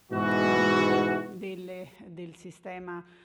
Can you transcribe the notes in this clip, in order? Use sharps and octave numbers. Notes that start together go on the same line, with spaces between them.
G#2 B2 E3 F#4